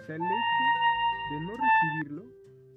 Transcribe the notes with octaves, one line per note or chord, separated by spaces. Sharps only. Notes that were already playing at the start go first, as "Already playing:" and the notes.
A5
A#5
A5